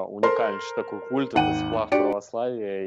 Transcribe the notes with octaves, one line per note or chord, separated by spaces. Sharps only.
A4 A#4 C5 C6
G#1 D#2 F#5 G5 D#7
D4 F#4 G4 D5 C#7 D7